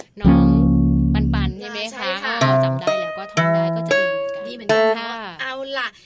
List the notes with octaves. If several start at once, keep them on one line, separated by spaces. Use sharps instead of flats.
C#2 F3 A#3 C#4
C3
D#5
E3
C#5
A3